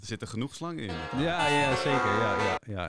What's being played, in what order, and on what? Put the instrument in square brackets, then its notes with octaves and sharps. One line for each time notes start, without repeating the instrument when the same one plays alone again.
[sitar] G#2 A#3
[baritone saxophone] D4
[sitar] C#3 A3 C5 [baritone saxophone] F#3
[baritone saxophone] C#2 [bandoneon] B3
[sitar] A2 A#3 [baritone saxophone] A3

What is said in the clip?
Er zitten genoeg slangen in. Het Oude ja, ja, zeker. Ja, ja, ja.